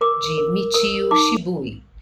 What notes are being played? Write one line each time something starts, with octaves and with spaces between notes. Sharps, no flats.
A#4 D6
A#4
A#4 D#6
D#4 D6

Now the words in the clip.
de Michio Shibui,